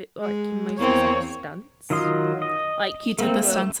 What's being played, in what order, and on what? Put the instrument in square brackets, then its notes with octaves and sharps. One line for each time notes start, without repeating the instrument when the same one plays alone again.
[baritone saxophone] G#3
[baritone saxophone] E2 [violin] A#3 C4 [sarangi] C#5
[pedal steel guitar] D#3 F#3 F4 D#5 C6
D#5
A3 A#3 C4
A3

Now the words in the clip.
it like in most of his own stunts like he did the will- stunts